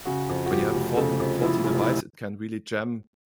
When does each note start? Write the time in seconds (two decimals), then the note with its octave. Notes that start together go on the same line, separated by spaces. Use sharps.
0.05 C#3 F#4
0.29 F2
0.46 F#4
0.51 F3 G4
0.74 F1
0.97 C#3 A4
1.20 F2
1.42 F3 E4
1.65 F1
1.82 E4